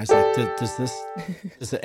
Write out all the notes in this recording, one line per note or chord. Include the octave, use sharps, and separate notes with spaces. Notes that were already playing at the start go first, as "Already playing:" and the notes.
G4 A4 D5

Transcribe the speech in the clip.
was like, does, this does it